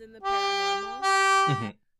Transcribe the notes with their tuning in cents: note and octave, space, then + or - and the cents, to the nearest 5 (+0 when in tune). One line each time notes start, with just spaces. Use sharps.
G4 +20
G4 -15